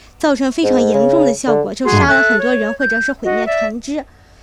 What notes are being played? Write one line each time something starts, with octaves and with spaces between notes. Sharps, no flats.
G#2
C#3
D3
F#4 G#4 C6
A4 E5 F#6
C#5
G6
F#4 D#5
D5 E5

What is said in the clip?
造成非常严重的效果，就杀了很多人，或者是毁灭船只。